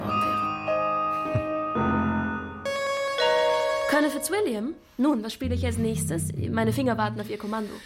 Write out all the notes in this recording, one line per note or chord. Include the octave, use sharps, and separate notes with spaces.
D6 D#6 D#7
D#4
F1 C#2 F#6
C#5
B4 D#5 A#5
F2 G3
F#2 D#3 A3
F#2 A#2 D3 D#3
A#2 G#3
A3